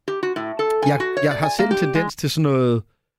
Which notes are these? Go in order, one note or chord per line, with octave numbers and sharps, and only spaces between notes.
G4
F#4
A2
A4
G#5
F#4
C#5
D5
G#5
A#3
G4
G#3